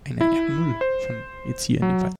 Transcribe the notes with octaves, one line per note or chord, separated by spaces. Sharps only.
E4
C5
F#3